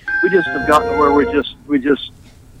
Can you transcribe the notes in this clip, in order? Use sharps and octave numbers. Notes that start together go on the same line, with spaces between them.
G#5 G6
C3 F5
B1 F2 A#4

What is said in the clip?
we just have gotten to where we just we just